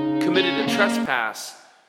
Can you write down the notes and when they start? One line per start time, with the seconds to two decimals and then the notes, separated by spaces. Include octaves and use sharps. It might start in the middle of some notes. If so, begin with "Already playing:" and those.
Already playing: C#3 D#4
0.35 C#4
0.58 B3
0.68 A#3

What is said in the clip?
committed a trespass